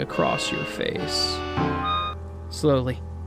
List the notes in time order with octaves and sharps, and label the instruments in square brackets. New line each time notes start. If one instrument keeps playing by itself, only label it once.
[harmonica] D#4 C5 C#5
D4 F#4
[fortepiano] F2 D3
[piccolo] D#6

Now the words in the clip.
across your face. Slowly,